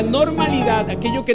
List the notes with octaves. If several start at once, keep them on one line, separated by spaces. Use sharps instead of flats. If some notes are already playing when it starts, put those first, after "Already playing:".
Already playing: F#2 D3 F3 A#3 D#4
F#1 F2 D3 F#3 G#5
F#5
G#4 G#5
A#5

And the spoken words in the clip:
normalidad, aquello que